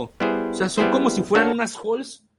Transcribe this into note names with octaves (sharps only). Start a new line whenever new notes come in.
G3 B3 E4 G#4 C5
G3 B3 E4 G#4 C5
A#3 D4 F#4 A4 C#5